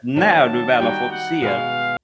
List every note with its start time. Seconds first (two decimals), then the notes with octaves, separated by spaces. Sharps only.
0.17 D#3 F#3 A#3 D4 A5
0.79 G3 A#3 D#4 F#4 G5
1.11 F#5
1.42 B2 G#3 B3 F5